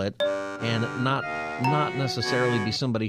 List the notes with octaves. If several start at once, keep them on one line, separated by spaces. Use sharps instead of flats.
G2 D5 F6
G2 B2 D3
D#2 D#5 F5
F3 F#4 F#5 A#5
B2 D3 F#5 G#6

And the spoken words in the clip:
it, and not not necessarily be somebody